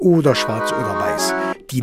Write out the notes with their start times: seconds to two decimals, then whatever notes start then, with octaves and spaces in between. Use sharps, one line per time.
0.25 G#3 D#4 F#4 C#5
0.36 B4
0.48 A#4
0.59 B4
0.71 A#4
0.83 F#4
0.95 F#4
1.06 G#4
1.17 F#3 C#4 E4 G#4
1.28 F#5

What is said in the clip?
oder, schwarz oder weiß. Die